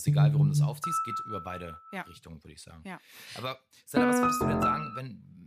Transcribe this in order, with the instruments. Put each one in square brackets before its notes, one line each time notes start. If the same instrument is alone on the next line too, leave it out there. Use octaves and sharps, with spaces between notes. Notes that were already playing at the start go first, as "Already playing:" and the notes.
[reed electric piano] D3
E6
[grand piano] B3
D#6
F1
E6